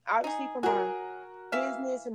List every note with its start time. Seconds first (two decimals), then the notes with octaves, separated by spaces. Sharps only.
0.24 D#4 G#4
0.63 F#3 F#4 G#4 A#4
1.52 E3 E5 F5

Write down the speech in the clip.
obviously for my business and